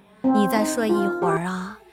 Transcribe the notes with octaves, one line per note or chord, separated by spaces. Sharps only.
C4
D#4
F4
G4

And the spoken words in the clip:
你再睡一会儿啊！